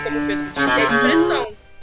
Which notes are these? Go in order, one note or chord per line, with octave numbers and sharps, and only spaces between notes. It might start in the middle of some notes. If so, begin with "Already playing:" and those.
Already playing: D3
D4
C#3 C#4
B2
D4
C3
C#3 A#3
B3
E4
F4